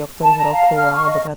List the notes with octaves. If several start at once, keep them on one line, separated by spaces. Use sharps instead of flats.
A5
A#5
F5
F6
C#6
D#5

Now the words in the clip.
o ktorých rokujú, alebo teda